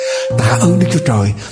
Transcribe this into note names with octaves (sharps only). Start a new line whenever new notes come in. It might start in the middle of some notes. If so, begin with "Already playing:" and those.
Already playing: C5
A#2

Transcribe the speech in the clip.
Tạ ơn đức chúa trời,